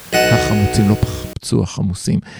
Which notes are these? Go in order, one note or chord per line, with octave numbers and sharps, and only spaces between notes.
B1 D#5 F#5 A5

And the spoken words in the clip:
החמוצים, לא חפצו החמוסים,